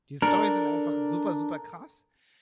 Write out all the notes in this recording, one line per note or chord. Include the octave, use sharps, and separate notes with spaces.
D4 A4 A#4